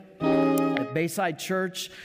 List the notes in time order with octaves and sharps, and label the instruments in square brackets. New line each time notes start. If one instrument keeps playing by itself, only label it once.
[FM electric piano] E3 D#4 G4 [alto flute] C#4 [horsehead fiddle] G#4 D#5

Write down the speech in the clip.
at Bayside Church.